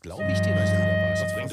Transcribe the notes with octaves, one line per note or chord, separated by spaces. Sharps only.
G2 F3 D#5